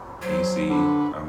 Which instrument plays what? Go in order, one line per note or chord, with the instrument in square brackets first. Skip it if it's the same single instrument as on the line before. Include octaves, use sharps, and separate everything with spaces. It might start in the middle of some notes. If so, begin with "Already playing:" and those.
[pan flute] F#3 [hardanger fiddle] C5
[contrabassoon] D3 [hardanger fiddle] B4